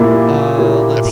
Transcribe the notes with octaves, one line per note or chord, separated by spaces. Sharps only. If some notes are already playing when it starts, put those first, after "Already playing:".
Already playing: A#2 A#3 E4 G4
A#2 A#3 E4 G4